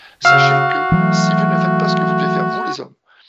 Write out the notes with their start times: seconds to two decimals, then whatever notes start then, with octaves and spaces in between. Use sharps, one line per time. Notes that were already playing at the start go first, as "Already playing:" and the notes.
0.25 C#3 F#4 F5 E6 F6
0.92 E3 F#3 A3